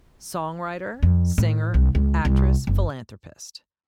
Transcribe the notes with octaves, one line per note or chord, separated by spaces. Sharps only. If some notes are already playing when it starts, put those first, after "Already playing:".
F2
A2
C2
C#2
C2
F#1